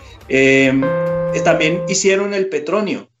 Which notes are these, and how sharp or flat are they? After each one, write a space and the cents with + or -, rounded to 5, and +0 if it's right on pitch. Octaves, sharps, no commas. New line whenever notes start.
E3 +0 C5 +5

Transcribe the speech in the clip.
Eh, eh, también hicieron el Petronio.